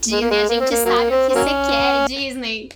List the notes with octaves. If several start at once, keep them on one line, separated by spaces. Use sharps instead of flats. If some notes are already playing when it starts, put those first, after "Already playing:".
G#3
A#3
G#3
A#3
C4
A#3
F#3 A#3
C4
C4
F#3 A#3 C#4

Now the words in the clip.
Disney, a gente sabe o que você quer, Disney.